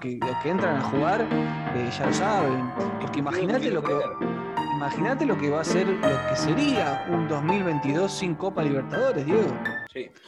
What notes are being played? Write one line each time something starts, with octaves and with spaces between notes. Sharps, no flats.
A#1 A#5
A2 A3
D#2
D#3 A#3
G1
G2 D#3 A3
A1 C6
A2 G3 A#3
D#2
D3 A3
C2 D6
C3 F3 A#3
D#2 A#5
D#3 A3
G2
F3 A3
F1 D#5
D#2 D#3
A#1 G5
A2 A3
D2 A5
D3 G3
D#2
D#3 A3
C2 G6
A#2 F3 A3
A6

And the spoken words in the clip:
Que los que entran a jugar eh, ya lo saben. Porque imagínate lo que. Imagínate lo que va a ser, lo que sería un 2022 sin Copa Libertadores, Diego. Sí.